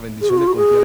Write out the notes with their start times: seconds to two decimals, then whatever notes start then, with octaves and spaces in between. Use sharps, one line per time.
0.21 G#4
0.30 F#4
0.38 F4
0.47 F#4
0.56 G#4